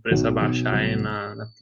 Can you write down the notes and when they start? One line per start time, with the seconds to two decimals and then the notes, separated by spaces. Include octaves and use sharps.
0.11 B1 B2 F#3
0.42 B1 B2 F#3
0.72 C2 C3 F#3 B3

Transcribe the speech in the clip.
preço abaixar na, na